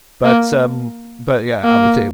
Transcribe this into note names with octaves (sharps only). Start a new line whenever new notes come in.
A#3
A#3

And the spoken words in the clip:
but um, but yeah, I was it